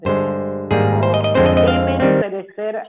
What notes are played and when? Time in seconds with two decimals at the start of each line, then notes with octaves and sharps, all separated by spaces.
0.05 G2 D3 G#3 C5
0.71 G#2 D#3 G3 A#3 G#4
1.03 C5
1.14 D#5
1.24 D#5
1.35 F2 D3 G#3 C4 C5
1.46 D#5
1.57 D#5
1.68 F5
2.00 D#3 G3 C4